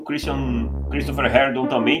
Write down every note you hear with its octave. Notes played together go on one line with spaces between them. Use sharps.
C#2
D4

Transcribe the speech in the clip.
Christian, Christopher Herndon também